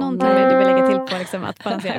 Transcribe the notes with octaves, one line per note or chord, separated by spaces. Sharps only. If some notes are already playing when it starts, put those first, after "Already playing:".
C4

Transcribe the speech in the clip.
någonting nej. mer du vill lägga till på liksom, att balansera?